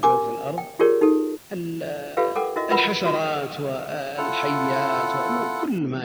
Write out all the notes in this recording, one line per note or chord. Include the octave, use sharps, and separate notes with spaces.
C#4 G4 A#4 G#5 D6
G5
F4 G4 G#4 A#4 C#5 D5
D#4 G4 A4
F4 G4 A4 B4 F5
A4 A#4 F#5 G5 D6
E4 F#4 A#4 D#5 E5
F4 A#4 B4 F#5 A#5 B5
F4 F#4
E4 F4 A4 F#5